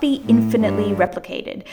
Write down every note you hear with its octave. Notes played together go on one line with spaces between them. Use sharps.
A2
G2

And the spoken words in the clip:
be infinitely replicated.